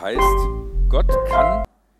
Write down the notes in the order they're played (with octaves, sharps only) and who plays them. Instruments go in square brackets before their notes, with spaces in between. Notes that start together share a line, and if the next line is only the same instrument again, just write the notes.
[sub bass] F#1 [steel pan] G4 C6
[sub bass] A1
F1
[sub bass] G#1 [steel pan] C5
[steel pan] E5 F5 C6